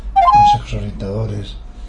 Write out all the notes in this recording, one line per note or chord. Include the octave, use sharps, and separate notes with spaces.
G5
F5
C6
G#5